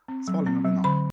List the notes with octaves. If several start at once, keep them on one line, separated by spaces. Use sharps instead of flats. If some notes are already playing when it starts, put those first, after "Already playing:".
C4
F#3
C4
F#3
D3 B5